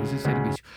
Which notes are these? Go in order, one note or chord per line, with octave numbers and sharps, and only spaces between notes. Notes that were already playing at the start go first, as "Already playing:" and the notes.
Already playing: D2 C#3 G#3
D2 C#3 G#3